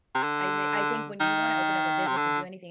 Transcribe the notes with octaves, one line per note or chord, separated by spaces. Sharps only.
C3
D3
D#3
C3
D3